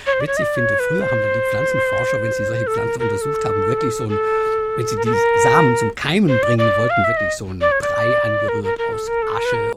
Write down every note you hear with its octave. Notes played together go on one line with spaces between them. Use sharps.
C#5
C5
D5
C#5
D#5
D5
C#5
B4
C5
A4
A#4
A#4
A4
A4
A#4
A4
A#4
C5
D5
D5
F5
E5
D#5
D5
C#5
D5
A#4
A#4
A#4
A4
A#4
A4
A#4
B4
A#4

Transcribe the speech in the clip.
witzig finde, früher haben dann die Pflanzenforscher, wenn sie solche Pflanzen untersucht haben, wirklich so ein, wenn sie die Samen zum Keimen bringen wollten, wirklich so ein Brei angerührt aus Asche